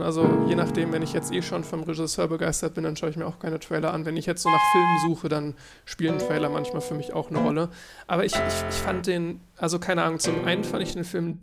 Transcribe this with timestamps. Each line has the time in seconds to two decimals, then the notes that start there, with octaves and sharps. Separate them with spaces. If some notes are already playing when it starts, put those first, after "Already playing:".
0.20 A2 C#3 E3 G#3 A#3
4.45 G#5 C6
6.08 F#3 C5 D5
6.21 B3
7.35 E3 G3 A#3 C5
8.33 F1 E5
10.24 B2 D#3 F3 G3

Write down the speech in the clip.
Also je nachdem, wenn ich jetzt eh schon vom Regisseur begeistert bin, dann schaue ich mir auch keine Trailer an. Wenn ich jetzt so nach Filmen suche, dann spielen Trailer manchmal für mich auch eine Rolle. Aber ich, ich, ich fand den, also keine Ahnung, zum einen fand ich den Film